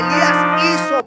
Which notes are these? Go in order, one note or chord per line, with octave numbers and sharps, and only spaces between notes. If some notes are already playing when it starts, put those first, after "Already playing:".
Already playing: F3 D#4
D4 D5
D#4 D#5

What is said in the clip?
Elías hizo